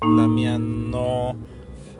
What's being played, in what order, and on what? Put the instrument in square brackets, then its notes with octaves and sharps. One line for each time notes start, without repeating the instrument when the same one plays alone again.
[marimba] A2 A#3 D#4